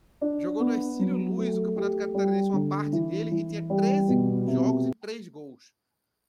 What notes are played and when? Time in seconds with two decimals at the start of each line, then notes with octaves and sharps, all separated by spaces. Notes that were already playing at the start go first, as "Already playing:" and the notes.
0.21 D4
0.60 B3
0.99 F#3
1.37 A3
1.76 G4
2.14 G3
2.53 D3
2.92 E3
3.31 E3
3.70 G3
4.08 B2
4.47 C3